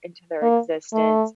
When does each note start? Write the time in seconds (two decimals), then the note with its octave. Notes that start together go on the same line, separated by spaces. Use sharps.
0.42 A#3
0.93 A3